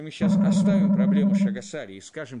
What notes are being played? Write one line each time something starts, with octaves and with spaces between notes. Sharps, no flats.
F3 G3 G#3